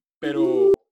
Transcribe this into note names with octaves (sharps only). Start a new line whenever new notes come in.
D#4
E4
F#4
G4